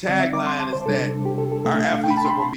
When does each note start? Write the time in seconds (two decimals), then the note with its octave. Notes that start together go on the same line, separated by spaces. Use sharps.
0.08 D3 G3 C4 D5
0.20 E5
0.33 D6
0.47 C6
0.60 A5
0.73 C5
0.86 C3 G3 D4 A4
1.25 G4
1.38 A4
1.52 A4
1.64 B2 A3 D4 A4
1.85 F5
2.04 G5
2.10 B5
2.17 A5
2.25 C6
2.30 B5